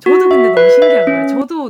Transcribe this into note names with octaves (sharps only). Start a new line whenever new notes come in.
F#4
E5
B4
E5
C#4